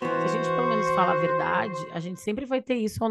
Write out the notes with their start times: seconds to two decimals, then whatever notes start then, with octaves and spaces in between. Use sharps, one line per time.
0.02 E3 B3 F#4 C5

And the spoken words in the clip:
se a gente pelo menos fala a verdade, a gente sempre vai ter isso ao